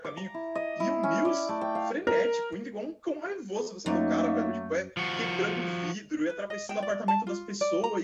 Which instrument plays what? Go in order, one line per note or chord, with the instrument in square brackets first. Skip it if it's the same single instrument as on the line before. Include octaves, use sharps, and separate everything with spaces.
[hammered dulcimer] D6
A#5
E4
D#5
E4
C#4
D5
A3
G5
F5
[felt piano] A#4
[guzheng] F#2 [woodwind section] F#3 A3 A#3 [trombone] D#4
[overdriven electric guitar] F3 F#4
[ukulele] B4
D#5
G5
D5
A5
F4
D5
A#5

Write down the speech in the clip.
caminho. E o Mills, frenético, indo igual um cão raivoso pra cima do cara, velho. Tipo, é quebrando vidro e atravessando o apartamento das pessoas